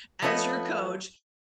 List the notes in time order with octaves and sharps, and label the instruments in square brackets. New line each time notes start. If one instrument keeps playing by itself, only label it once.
[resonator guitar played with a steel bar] F3 A3 B3 C#5 D#5